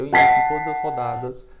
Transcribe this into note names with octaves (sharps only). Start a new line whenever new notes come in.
F#5 A5 B6 C7